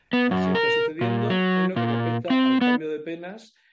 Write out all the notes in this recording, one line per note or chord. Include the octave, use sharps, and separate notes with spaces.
B3
F#2
A#4
A#2
F#3
A#2
C4
B3